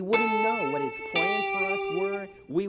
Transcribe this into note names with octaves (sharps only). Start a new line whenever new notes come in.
A4
G4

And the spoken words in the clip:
wouldn't know what his plans for us were. We